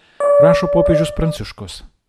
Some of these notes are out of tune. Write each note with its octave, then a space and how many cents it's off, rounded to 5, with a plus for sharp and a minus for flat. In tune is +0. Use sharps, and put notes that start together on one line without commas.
D5 -35
D5 +20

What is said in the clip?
Rašo popiežius Pranciškus.